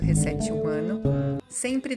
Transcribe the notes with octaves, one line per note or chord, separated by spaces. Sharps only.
G#1
D3
A3
C#3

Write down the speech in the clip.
Reset Humano, sempre